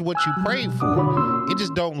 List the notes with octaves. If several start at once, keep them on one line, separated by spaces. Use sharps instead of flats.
G#5 E6 F#6
F#3 G3
B2
E2 A2 D4 F#5 D6 D#6
B2 D3 F4 F#4 C#5 B5
A#3 C#4 C6 E6